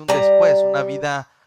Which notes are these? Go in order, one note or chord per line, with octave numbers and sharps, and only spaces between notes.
G3 A#5